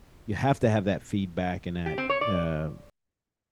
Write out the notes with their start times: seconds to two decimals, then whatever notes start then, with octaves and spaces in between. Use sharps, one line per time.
1.86 G4
1.98 C4
2.09 C#5
2.21 D5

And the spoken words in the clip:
You have to have that feedback and that, uh,